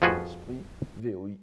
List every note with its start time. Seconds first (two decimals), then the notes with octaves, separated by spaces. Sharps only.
0.02 F2 F3 F4 F#4 G#4 B4